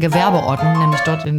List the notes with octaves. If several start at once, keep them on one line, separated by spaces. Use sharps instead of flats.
A#4 F5 G5 G#5
C6
A4 F5 D#6
C6 C#6
C#5 D5 F5
E5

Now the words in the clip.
Gewerbeordnung, nämlich dort in